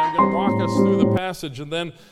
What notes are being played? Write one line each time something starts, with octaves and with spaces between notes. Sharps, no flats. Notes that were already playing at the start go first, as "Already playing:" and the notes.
Already playing: A#5
G3 C4 C6
A2
G3 C4
A2